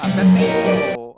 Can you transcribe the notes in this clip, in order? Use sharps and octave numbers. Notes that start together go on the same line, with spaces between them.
C3 G3
F#2
E4 G4 A4 A#4 C#5 D#5
G4 B4 D5